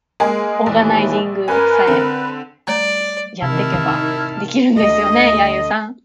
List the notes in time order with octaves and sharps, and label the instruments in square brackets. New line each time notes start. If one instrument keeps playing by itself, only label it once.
[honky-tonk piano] G#3 A#3 G#4
[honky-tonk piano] A#1 [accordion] D#2 E3
[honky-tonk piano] F#2 G#5 [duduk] A#4 [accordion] B4
[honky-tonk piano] D3 C4
[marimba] G3 A3 A#5 [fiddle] D5
[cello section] A2 D#3 [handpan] C3 [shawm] E4 [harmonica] A5 F6
[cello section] D2 D#5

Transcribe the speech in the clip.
オーガナイジングさえやっていけばできるんですよね、やゆさん。